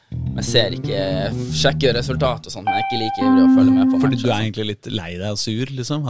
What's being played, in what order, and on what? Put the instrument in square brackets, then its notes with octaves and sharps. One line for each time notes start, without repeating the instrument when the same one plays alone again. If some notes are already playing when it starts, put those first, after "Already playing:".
[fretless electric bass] E1
C2
A#2
C3
D3
C#3
D2
B2
D#2
C#2
D#2
[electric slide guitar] G5
C4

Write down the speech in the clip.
men ser ikke Sjekker resultat og sånt, men er ikke like ivrig å følge med på Fordi du er egentlig litt lei deg og sur, liksom?